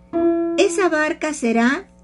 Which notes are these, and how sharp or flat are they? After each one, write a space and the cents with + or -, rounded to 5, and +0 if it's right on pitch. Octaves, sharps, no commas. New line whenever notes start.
E4 +35